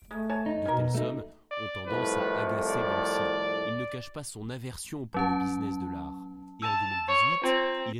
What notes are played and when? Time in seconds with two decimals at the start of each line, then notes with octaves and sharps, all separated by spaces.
0.11 G#3 A3
0.29 C#5 G#5 A5
0.46 D#4
0.65 B2 C#4 A#4
0.95 A3 D#4
1.51 D5
1.87 C2 F2 A2 B4
2.70 D5
5.14 F#3 C#4 A5
6.62 A5 E6 F7
7.08 C#5
7.43 C4 F4